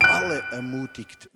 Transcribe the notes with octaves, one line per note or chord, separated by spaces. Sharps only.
F#6 D7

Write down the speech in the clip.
alle ermutigt